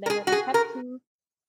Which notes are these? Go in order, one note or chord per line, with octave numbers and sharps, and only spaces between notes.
A#4
G#4
F#4
G#4
A#4